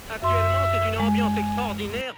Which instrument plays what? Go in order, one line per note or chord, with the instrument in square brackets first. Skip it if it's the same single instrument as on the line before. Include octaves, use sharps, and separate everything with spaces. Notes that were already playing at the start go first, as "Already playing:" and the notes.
[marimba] F#2 C6 [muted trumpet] E5
[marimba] G#3 [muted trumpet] G#5